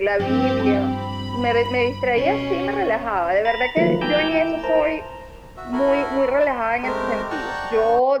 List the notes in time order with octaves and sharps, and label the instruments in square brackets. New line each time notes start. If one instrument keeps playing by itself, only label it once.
[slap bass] G2 F3 [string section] C4 G4
[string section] B5
[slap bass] B2 [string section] C#4
[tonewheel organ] A#5 B5 A6
D#3 F3 F#3 A3 A#3 B4
G5 G#5 A#5 D6 E6 G6
E4
A#4 C5 A5 A#5
[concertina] F#4 E5
E4 F#4 A4 A#4 B5
C6
G#3 A3 C4 G4 A#4
D5 F#5 G5 A5 A#5 C#6
A3 B3 D4 C#6